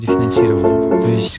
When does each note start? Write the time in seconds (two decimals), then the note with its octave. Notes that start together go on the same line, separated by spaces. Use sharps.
0.07 F#2 F#4 A#4
0.35 C#3 F4 A4
0.64 A3 F4 A4
0.91 F#3 F4 A4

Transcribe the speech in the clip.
рефинансированием, то есть